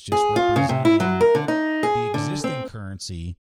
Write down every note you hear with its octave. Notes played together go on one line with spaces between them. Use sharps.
G#4
F4
C#3
C3
E4
F#3
A#4
D3
D#4
G#4
D3
C4